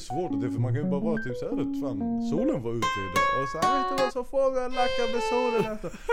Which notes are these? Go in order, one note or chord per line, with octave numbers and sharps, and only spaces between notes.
F#5
C#4
A#2
F#3
A3
G6
B4
C#4
A#3
C5
C5
C#5
F#4
G#4
C5
A4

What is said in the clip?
svårt det, för man kan ju bara vara typ såhär att fan solen var ute idag och så här, vet du vad så får vi lacka med solen efter